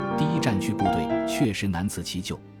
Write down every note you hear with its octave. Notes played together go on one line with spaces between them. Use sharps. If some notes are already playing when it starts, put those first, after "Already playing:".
Already playing: C#3 G3 F4 G5 C#6
A#3
E3
E3
G5
A#3 F5
E4 E5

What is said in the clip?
第一战区部队确实难辞其咎。”